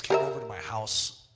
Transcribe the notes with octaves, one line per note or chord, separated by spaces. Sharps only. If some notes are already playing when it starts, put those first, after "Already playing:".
G4 A#4 E5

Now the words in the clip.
came over to my house,